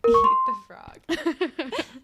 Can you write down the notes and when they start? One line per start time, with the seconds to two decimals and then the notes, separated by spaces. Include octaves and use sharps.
0.04 A#4
0.14 C#6
0.24 C6